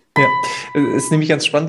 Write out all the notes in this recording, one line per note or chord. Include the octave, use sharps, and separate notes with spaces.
B5